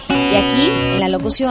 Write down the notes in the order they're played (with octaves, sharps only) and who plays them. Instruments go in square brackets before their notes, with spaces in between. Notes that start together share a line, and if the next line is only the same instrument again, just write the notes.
[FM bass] C#4 [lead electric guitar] F#4 B4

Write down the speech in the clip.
Y aquí, en la locución